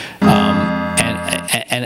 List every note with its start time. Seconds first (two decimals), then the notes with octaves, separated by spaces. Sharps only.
0.22 F2 G#3 D#6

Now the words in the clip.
Um, and, and,